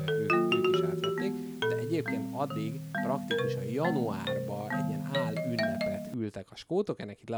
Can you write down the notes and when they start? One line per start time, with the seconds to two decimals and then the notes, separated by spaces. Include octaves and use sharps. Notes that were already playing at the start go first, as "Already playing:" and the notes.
Already playing: D#3
0.08 A4
0.30 F#3 A#3 F4
0.52 F#4
0.65 F#4
0.74 E3 G4
1.04 G4
1.18 G#3 B3
1.62 A#2 A4
2.06 G3 C4
2.50 D#3
2.95 G3 B3
3.31 A#4
3.38 C3 B4
3.83 E3 A3 C4
4.27 C3 C5
4.70 D#3 G3 B3
5.15 E3 C#5
5.37 D#5
5.59 G3 A#3 E5
5.81 D#5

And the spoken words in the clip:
ők, ők is átvették, de egyébként addig praktikusan januárba egy ilyen áll ünnepet ültek a skótok, ennek itt le